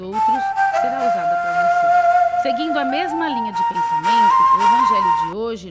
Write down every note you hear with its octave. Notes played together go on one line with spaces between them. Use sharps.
A5
G5
G5
E5
F5
F5
G5
A5
A#5
A#5
A#5
A#5
C6
A#5
C6
A#5